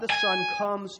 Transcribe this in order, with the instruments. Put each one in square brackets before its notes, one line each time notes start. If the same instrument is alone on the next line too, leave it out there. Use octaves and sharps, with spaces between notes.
[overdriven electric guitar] G#5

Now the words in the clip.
the Son comes